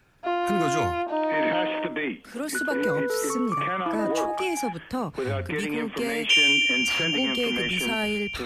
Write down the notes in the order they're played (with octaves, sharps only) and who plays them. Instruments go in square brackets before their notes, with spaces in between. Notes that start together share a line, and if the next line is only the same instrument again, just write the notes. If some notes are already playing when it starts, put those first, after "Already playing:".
[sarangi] F4
D#4
[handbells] F#6
B4
B4
A4
C#6
D6
E4
D#5
G#5
D7
G#5
[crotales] D7 F7 G7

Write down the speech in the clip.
한 거죠. It has to be. 그럴 수밖에 없습니다. 그러니까 초기에서부터 그 미국의 자국의 그 미사일 to